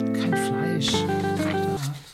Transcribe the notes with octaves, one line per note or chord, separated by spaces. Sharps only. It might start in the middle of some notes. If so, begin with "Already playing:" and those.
Already playing: A2 A3 C4
G4
G2 D3 F3 A4
G4
G4
D#4
G4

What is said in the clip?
kein Fleisch.